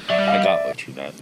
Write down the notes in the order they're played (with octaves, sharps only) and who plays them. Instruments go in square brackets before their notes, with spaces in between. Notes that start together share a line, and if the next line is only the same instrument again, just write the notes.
[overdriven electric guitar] F#3 [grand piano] D5 E5
[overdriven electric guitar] G3
[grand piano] D#5 F5
D5 E5